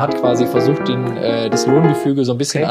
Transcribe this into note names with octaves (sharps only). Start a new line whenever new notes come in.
C4 E4 G#4
C#4 F4
E3
C#4 F4
E3 E4 G4
G3
F3
C#4
A#3 F4 G#4
F4 G#4
E4
F4 G#4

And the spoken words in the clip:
hat quasi versucht, den, äh, das Lohngefüge so ein bisschen Okay.